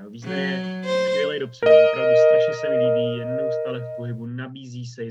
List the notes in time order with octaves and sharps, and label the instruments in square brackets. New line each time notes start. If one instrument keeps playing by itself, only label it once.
[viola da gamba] F#3
C5
[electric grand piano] A#4 D#5